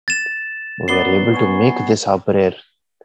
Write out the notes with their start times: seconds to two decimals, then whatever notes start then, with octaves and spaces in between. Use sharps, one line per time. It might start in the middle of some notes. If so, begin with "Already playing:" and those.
0.08 A6 E7
0.88 F#3 B3 D5 C7 G7
1.33 C#5 G#5